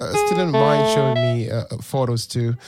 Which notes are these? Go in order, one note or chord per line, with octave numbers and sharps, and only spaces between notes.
G#4
A3
E5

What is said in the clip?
Uh, a student of mine showed me uh, uh, photos too.